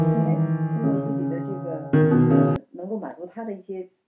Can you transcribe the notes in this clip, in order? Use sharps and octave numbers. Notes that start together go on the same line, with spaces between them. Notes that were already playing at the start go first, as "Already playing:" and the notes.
Already playing: D#3 E3
C#3
D#3
B2
C#3